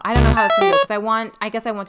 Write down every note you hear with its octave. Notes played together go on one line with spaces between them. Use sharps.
C#2
A5
E5
G4
C#5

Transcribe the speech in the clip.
I don't know how that's going to go because I want I guess I want